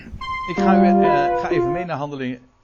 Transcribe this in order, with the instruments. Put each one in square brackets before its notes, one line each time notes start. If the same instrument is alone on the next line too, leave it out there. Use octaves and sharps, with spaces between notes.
[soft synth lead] C6
[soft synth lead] G3 [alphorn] F4
[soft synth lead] B4
F4